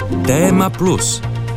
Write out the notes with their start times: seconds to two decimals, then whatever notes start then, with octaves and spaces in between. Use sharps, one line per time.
0.09 C2 C3 F3
0.40 C3 F3 A3 D4 G#4